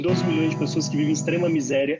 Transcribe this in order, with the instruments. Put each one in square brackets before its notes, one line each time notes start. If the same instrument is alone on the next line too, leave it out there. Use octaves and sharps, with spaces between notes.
[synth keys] B2 E3 [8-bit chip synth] D3 G3 G#3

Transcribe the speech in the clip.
12 milhões de pessoas que vivem em extrema miséria,